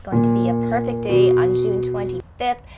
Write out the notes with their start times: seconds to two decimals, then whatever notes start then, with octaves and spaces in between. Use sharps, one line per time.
0.12 A#2
1.09 B2